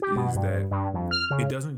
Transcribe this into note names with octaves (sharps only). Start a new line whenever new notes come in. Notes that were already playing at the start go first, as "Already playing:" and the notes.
G4
B2
G2
G2
F2
F6
C#3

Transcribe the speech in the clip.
is that it doesn't